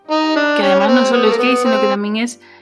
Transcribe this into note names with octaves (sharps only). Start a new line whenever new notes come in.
D#4
D4
C#4
C#4
C4
B3
A3
A#3
B3
C4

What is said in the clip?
que además no solo es gay, sino que también es,